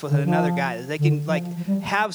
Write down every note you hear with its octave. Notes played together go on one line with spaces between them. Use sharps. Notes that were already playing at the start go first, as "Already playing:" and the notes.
D3
F3
D3
F3
F3
G3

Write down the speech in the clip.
with another guy, that they can like have